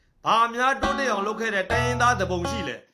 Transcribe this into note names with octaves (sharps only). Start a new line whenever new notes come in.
A3 C#4 F#4 G4
E2 B2 A#3 A4 E5
C#4